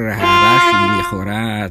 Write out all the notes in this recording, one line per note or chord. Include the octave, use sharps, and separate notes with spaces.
F4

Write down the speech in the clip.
הערה שהיא לכאורה